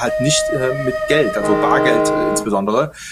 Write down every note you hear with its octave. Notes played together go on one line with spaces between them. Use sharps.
D#5
D#3 G#3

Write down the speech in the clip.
halt nicht äh, mit Geld, also Bargeld äh, insbesondere.